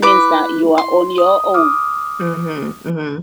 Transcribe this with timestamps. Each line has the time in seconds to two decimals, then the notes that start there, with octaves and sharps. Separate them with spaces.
0.02 E4 B4 D6
0.78 C6
1.18 D#6
1.54 D6 D#6 F6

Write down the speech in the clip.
means that you are on your own hmm hmm